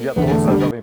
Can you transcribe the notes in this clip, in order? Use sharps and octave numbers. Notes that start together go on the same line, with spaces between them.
E1 E2 D3 B3
A3
G3
D3